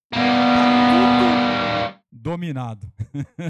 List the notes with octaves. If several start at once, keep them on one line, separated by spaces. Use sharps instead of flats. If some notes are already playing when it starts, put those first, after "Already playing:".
G3 A#3 B3